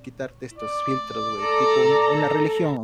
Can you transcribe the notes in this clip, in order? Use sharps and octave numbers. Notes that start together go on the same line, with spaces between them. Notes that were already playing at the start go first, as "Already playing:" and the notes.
D5
A4 A#5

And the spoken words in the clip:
quitarte estos filtros, güey, tipo en la religión,